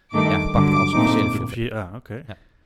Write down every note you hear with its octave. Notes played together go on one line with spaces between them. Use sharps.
G2 D#3 A3 D#4 D6
G2 D3 F#3 D6
A#2 A3 C4 D#4